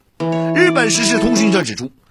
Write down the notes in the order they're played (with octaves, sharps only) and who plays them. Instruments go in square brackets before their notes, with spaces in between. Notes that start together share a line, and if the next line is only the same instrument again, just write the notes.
[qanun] E3
C#5
D5
E4
A4
C#4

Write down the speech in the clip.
日本时事通讯社指出，